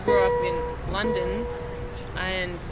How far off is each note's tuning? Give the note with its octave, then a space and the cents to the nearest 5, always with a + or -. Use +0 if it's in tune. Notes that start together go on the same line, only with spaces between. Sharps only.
B4 -35
B4 -35